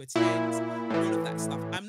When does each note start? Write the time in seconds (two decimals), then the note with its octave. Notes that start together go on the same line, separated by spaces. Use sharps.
0.16 A#2 E4
0.90 A2 E3